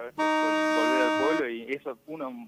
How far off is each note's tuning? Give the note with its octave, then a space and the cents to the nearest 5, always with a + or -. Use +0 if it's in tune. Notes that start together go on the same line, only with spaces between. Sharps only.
D#4 +0 A#5 +0 C#6 +45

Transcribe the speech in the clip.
A veces vol- volver al pueblo y eso uno